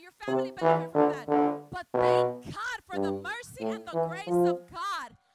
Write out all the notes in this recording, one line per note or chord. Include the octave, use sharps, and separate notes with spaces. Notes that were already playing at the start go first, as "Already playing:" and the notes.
C3
E3
D3
D3
B2
G2
A2
E3
F3